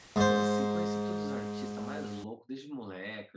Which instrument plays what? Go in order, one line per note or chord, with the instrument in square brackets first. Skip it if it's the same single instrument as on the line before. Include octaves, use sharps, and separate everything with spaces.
[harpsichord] G#2 C5